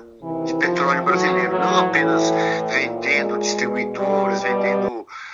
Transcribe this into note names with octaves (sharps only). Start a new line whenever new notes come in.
C3 D#3 E3
F3
A2 E3 F#3
F#3
A2 E3
A#2
G#3
B2
G3
B2 G3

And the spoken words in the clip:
de petróleo brasileiro, não apenas vendendo distribuidoras, vendendo